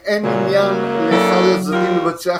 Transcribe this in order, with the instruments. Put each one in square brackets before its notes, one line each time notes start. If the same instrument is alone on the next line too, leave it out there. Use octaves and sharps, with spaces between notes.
[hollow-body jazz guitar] C#2 [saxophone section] F#2 C#3 F#3 [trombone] A#2
[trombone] A#3
[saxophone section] C#3 D4 A4 [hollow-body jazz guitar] F#3 E4 C#5
[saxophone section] D#2 G3 A#4 [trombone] F4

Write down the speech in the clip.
אין עניין לאחד הצדדים לבצע